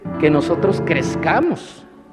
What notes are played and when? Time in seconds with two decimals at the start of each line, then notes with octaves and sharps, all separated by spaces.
0.05 F2 D4
0.14 E4
0.23 D4
0.29 F4
0.34 E4
0.47 C#3 E3 A3 E4
0.61 F4
0.88 F2 E4
1.09 D4